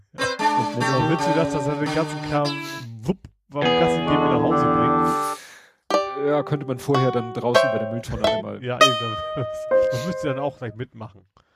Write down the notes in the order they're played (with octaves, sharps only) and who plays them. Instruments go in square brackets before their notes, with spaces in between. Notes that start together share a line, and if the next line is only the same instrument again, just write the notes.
[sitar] C4 B4 C5
G#3 D4
A3 G4
C#3
D3
E4
[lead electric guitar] E2 G#4 [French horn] B3
[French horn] D3 [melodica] G#3 D4 F#4
[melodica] D4 G4 A4
[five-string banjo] G4 D5
F#4
C5 C#5 E5 G5
A4 E5
[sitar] D#5
[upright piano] C5